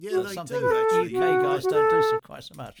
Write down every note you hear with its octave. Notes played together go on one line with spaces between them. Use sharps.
F#4
B4
B4
A4
F#4
F#4
A4